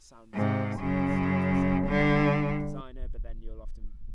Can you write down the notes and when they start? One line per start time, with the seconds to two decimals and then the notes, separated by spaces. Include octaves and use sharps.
0.34 G#2 C3
0.80 F#2 C#3
1.87 D3 G3